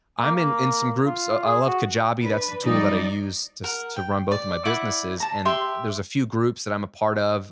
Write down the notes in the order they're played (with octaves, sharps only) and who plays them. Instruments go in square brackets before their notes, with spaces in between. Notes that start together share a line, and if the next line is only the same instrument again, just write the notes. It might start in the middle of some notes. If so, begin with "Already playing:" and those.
[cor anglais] A#3
A#3
F4
G#4
F#4
[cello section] D4 B4
F3 G3 D#4 D5 D#5
[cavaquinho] A#4 F#5
G5
D5
E4 D5 F#5 D6
A5 A#5
G4 E5 C6